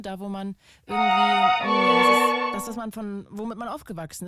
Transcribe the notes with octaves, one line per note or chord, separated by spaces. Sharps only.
F5 F#5 A#5 D#6
B3 A#4 D5 A5 C#6